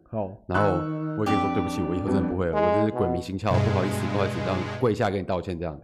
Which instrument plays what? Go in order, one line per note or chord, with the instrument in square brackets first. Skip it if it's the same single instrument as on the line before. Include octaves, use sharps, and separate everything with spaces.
[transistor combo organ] D#3 [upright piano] C#6 E6 F#6
[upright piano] F2 [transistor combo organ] D4 [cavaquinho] G4 B4
[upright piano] F2 G3 B3
[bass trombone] G#3
B2
[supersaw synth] G2 G#3 [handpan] B2 E5